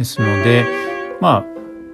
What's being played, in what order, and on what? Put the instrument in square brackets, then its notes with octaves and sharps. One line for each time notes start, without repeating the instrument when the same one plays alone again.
[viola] G4 C#5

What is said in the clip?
ですのでま